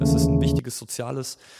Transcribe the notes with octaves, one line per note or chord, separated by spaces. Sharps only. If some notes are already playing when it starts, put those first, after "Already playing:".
Already playing: D#2 C#3 E3 A3